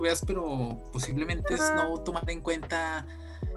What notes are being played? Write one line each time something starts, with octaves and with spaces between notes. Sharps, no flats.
D5
B3
D#4